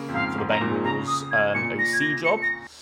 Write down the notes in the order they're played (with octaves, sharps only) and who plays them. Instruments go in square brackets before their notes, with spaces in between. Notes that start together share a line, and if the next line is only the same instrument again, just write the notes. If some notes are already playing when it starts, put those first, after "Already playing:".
Already playing: [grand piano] C#3 A#3
F2
[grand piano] G#2 [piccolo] F5
[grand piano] G#2
[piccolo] A#5
[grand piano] A#2
[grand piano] C#3 [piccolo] A#5
[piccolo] D#6
G#6
[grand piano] A#2 [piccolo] C#7
[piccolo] A#6
G#6
A#6
C#7
A#6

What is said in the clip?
for the Bengals um, OC job.